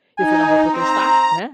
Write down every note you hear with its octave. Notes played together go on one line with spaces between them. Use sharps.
D#4 G#5
C4 A#5